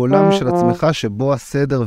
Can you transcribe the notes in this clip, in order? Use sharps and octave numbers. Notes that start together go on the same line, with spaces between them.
G3
F3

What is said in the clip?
עולם של עצמך שבו הסדר